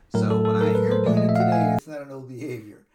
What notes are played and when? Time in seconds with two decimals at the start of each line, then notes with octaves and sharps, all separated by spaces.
0.14 A2 F#3 A3 A#4
0.30 A4
0.45 A4
0.61 A#4
0.75 B4
0.92 C5
1.06 A#2 F3 A3 D5
1.17 D#5
1.29 E5
1.36 F5
1.40 F#5
1.52 G#5